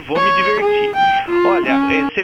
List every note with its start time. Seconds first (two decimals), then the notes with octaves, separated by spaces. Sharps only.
0.17 C#5
0.61 G#4
0.97 G5
1.29 F4
1.66 C#4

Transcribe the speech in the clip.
vou me divertir. Olha, é, você